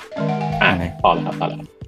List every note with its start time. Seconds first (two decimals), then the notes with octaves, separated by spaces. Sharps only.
0.12 D#5
0.16 D#3 G#3 C#4 D5 E5
0.29 E5 F#5
0.41 F#5 G#5
0.52 F5 G5
0.65 E5 F#5
1.13 D#3 G#3 B3 D4